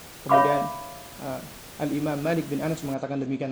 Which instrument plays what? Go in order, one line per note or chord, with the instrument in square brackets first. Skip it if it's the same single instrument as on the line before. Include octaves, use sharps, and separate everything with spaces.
[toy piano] C#5 E5 F5 B5 D6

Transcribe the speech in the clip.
Kemudian uh, Al-Imam Malik bin Anas mengatakan demikian.